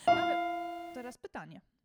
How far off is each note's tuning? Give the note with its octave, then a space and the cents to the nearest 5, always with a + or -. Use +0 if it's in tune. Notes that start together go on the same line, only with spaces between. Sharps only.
E4 +35 F5 +0